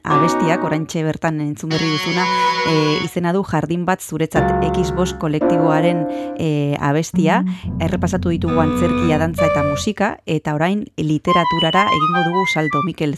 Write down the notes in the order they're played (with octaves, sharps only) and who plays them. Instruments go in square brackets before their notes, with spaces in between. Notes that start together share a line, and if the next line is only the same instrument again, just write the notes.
[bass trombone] B2 [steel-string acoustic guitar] C#4 F#4 [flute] D#4 [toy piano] D6
[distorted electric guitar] F#4 C#5
[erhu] B4
[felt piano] C#2 F#3 A6
C4 D4 E4 F4
[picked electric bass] F#3
F1 F#2 B2
[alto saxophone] B3
D5
[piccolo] C6
B5
F#7
C6
C6
D#6
G5
B5
C7
B6
D6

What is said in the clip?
abestiak oraintxe bertan entzun berri duzuna e, izena du jardin bat zuretzat Xbox kolektiboaren e, abestia. Errepasatu ditugu antzerkia dantza eta musika eta orain literaturara egingo dugu salto. Mikel